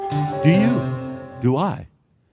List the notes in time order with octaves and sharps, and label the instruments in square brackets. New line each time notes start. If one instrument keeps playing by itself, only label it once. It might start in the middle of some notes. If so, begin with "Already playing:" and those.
Already playing: [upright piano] G4
[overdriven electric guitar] D3 [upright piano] G4
[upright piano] C#5
[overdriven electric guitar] C3 [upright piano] C5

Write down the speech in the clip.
Do you? Do I?